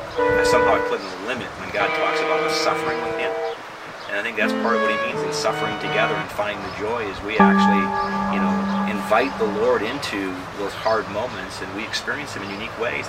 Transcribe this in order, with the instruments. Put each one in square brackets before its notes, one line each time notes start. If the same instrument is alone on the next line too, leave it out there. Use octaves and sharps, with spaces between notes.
[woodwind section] D4 A#4 B4
[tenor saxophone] D#3 [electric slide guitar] E4 B4 [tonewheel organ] A#4 G5
[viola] A3 C4
C#5
D#3 A4
D#3 F#5
D#3 F#5
[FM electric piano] G3 G#5 A5 D6 G#6